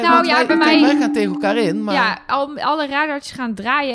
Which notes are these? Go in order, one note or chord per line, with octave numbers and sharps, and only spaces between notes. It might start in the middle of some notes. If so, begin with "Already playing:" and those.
C4
E4
D#4
D4